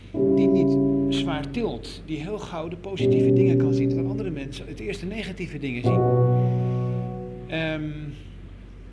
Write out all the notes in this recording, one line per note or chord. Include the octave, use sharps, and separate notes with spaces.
C#3 G3 C#4 E4
B2 G3 C#4
B2 F#3 B3 F#4